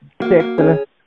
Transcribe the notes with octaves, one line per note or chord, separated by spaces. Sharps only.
A#3 F#4
A#3
C#4 G#4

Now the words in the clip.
segt eller